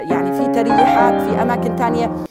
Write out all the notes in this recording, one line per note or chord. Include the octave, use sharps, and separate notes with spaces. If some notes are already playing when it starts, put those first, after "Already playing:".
Already playing: G#5
C#3
C#4
D#2 G#5
G5
F5
G3 D#5 G5
F2
F3
D#2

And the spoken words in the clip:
يعني في تريحات في أماكن ثانية